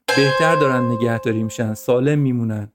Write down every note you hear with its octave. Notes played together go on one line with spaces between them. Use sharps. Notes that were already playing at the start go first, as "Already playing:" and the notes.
C5 G#5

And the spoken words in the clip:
بهتر دارن نگهداری میشن سالم میمونن.